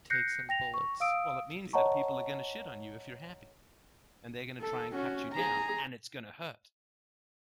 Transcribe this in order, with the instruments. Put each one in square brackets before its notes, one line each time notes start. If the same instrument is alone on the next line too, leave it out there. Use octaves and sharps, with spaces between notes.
[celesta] F#6 G6 A#6 C7 C#7
G5 A#6 F7
C#6
F5 D#6 E6 D7
C#5 D#5 F#5 A5 A#5 C#6
[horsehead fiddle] A4
C#4 F#4
G#4 A#5